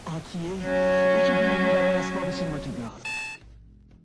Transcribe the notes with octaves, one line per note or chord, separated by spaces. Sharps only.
F#3 C#4